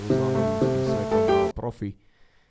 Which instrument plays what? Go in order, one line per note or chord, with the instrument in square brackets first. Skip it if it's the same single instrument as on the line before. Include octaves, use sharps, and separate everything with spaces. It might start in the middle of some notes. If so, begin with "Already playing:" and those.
[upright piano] C3
A3
C3
A3
A3 A4 A5
G4 G5